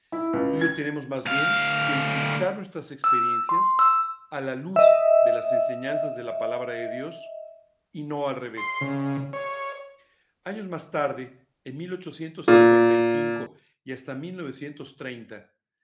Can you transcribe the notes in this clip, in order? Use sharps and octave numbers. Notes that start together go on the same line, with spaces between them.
E4
C#2
G#6
D2 F5
E6
C6
E6
D#5 E5
C6
C#3
C#5
A#2